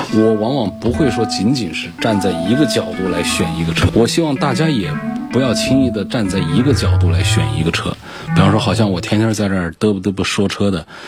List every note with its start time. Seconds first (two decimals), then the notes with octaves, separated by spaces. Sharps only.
0.09 A3
0.94 A3
1.04 B3
1.98 D4
2.14 B3
2.30 A3
2.46 A3
2.93 B3
3.05 D4
3.17 B3
3.29 A3
3.40 E3
4.36 F#3
4.51 F#3
4.83 D3
4.94 A3
5.07 B3
5.19 D4
5.31 A3
6.25 F#3
6.37 D3
6.48 D3
6.56 B2
6.61 A2
6.72 F#2
7.20 A2
8.28 E3
8.39 D3
8.51 B2
8.62 A2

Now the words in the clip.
我往往不会说仅仅是站在一个角度来选一个车。我希望大家也不要轻易的站在一个角度来选一个车。比方说，好像我天天在这儿嘚不嘚不说车的，